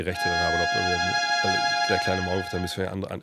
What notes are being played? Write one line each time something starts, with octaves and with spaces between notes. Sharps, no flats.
F5 G#5